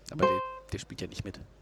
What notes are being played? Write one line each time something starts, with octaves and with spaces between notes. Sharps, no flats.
C5